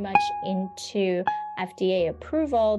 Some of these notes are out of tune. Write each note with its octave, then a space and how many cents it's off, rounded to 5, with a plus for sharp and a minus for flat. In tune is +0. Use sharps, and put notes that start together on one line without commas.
G#5 -10
G#5 +25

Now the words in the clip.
much into FDA approval,